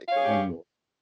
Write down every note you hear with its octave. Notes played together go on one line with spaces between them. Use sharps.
C#4 G4 G#4 C#5 F5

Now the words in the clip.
Ik kon maar Mm.